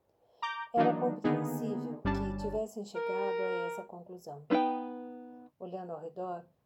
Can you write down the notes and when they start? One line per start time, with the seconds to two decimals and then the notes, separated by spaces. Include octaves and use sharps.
0.42 A#5 D6 G6
0.77 D#3 E3 F#3 A#3 D4 D#4
1.24 D3 D#3 A#3 B3 D#4 G#4
2.05 G1 G3 C#4 D4 A5
2.94 A#4
4.50 B3 D#4 E4 B4 G5